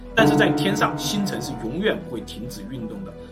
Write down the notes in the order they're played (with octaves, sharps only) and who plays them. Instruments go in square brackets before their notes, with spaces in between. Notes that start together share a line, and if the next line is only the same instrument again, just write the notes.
[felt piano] C#2 D3 D#3